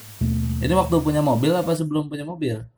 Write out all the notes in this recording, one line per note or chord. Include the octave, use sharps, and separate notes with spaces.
D#2 B2 A3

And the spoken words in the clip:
Hmm. Ini waktu punya mobil apa sebelum punya mobil?